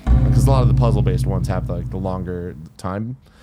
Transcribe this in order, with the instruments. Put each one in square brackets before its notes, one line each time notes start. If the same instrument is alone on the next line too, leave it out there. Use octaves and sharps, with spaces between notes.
[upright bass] A#1 C3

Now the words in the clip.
because a lot of the puzzle based ones have like the longer time.